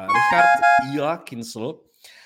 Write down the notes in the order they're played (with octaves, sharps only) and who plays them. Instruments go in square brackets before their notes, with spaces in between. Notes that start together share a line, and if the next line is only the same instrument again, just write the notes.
[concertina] C#6
G#5 C6
A#5
F5 G#5
F5 G#5